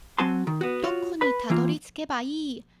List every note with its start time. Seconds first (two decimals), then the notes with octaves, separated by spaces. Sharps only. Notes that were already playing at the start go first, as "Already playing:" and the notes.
0.18 F#3 C4 F#4 G#5 A5 C6
0.47 D#3
0.61 B3 F#4
0.83 F4 F#4 C#5
1.21 B4 B5
1.50 E3 A#3 F4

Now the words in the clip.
どこにたどり着けばいい？